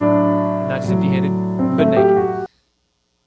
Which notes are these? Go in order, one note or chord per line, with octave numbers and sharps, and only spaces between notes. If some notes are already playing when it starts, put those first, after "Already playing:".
Already playing: A2 F#3 D4
A2 F#3
C4
A3
G4
F#4